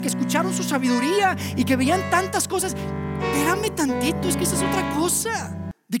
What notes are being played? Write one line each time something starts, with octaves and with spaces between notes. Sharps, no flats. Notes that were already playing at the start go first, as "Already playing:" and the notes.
Already playing: B2 F#3
B4 D5
F#2 D3 G3
C#5 E5
E2 D3 G3
F#4 A#4
E2 D3 G3 B3
C#4
C#4 E4
F#2 E3 G3